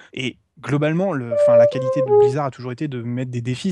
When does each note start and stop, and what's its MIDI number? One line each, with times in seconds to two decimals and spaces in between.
1.32 1.66 74
1.73 2.01 72
2.07 2.27 68